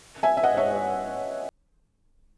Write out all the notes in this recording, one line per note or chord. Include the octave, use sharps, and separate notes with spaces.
E5 G#5
E5
D#5 F#5
C#5 E5